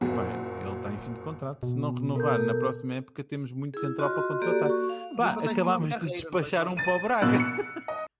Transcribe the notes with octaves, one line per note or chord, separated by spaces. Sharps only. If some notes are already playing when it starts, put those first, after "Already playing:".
F#1 A#2 A#3 F#4 G#5
B2
A4 A#4 G6
E4 G#4
F4 F#4 D#5 C6
A#3 F#4 G4 A4 D5
F#4 C#6
F5
A#3
A6 D#7
A1 B2 A#3 E6 F#6
C#7
D#5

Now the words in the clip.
Epá, ele está em fim de contrato. Se não renovar, na próxima época temos muito central para contratar. Pá, tem acabámos de despachar um para o Braga.